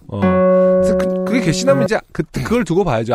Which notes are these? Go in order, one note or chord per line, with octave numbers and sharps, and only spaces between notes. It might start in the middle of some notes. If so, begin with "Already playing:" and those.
F#3
C#3